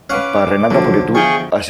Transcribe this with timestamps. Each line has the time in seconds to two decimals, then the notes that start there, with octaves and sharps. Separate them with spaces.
0.10 C#4 B4 F5 F#5 C#6 D6
0.70 D3 F3 F#3
1.15 E2 F4 G#4 G5 C#6